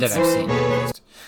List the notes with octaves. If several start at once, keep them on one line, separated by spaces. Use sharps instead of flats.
E3 C5
D#2 B2 G#4 A4 B4 C#5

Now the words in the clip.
that I've seen, at least.